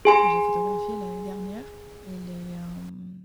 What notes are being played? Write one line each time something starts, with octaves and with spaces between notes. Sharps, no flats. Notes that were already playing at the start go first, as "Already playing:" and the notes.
G#4 G#5 C6